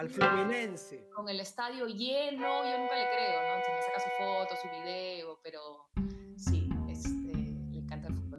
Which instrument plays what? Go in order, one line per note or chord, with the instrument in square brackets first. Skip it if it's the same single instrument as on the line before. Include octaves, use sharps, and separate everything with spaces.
[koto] G3 C5
[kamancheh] B4 F#5
[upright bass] G3
F2
D#2
C#4
D2
F2